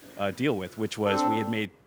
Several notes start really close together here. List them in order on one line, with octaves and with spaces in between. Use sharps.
A4 D4 C4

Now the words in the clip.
uh, deal with, which was we had made